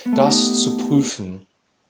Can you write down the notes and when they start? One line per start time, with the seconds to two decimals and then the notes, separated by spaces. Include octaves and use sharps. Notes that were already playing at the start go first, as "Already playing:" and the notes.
0.05 B3
0.12 A3
0.19 G4
0.26 D#4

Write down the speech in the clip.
das zu prüfen.